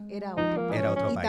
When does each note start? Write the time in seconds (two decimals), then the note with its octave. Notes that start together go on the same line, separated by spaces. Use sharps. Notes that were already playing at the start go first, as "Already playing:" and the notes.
Already playing: G#3
0.37 F3 D#4
0.57 A#3
0.72 D#4
0.77 C#4
0.96 C#4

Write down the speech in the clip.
Era otro país. Era otro y país.